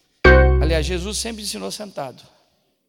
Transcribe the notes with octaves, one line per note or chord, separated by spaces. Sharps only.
C2 F#4 C5 G6 C#7